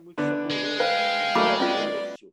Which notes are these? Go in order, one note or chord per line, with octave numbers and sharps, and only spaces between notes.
D3 B3 D4
G#3
B4 F5 G5
F#3 A3 A#3 B5 D6
B3 C#4 F4 D5